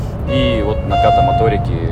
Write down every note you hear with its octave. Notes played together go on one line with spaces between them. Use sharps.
C#5
F5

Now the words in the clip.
И вот наката моторики